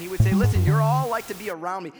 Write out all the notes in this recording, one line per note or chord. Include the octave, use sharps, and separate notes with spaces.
A2
G3
G#2
F#2
D3